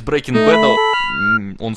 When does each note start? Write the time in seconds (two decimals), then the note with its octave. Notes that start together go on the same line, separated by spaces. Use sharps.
0.34 A3 D#4
0.53 B5
0.77 A4
0.93 F6